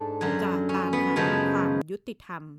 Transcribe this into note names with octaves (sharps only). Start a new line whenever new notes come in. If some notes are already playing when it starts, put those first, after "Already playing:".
Already playing: G#2 D4 A4
F#2 D3 F#3
C#4
B3
F#2 C#3 F3 G#3 B3